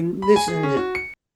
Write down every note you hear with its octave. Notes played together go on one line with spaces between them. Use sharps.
B5
G#5
G#4
C#4
F#4
C#7